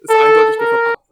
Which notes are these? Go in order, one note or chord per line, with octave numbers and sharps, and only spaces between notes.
A4
A#4